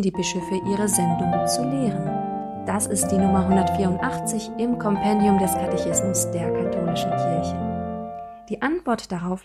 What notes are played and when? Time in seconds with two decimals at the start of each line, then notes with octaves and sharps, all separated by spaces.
0.14 F3 A#5
0.39 E4 A#5
0.62 A#2 A#5
0.86 A#2
0.93 G5 A#5
1.10 E2 F5
1.22 G5
1.33 F3 D5 F5
1.58 D3
1.82 G3
2.06 A3 E5 G5
2.30 D4
2.54 G2
2.79 C4
3.02 F2 D5 F5
3.19 E5 G5
3.27 F2
3.35 E5 G5
3.51 E3 F5 A5
3.75 E3
3.99 E3 F5 A5
4.23 A3
4.48 A#3
4.71 E3
4.84 A5
4.95 G3 G5 A#5
5.19 F2 G5 A#5
5.43 E4 E5 G5
5.55 C5 E5
5.67 C4 A#4 D5
5.79 A#4 D5
5.91 A2 C5 E5
6.15 F3
6.39 A#3 A#4
6.54 C5
6.63 G3 D5
6.77 E5
6.87 C3 D5 F5
7.01 E5
7.11 C3 D5 F5
7.36 F2
7.60 A3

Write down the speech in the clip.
die Bischöfe ihre Sendung zu lehren? Das ist die Nummer 184 im Kompendium des Katechismus der katholischen Kirche. Die Antwort darauf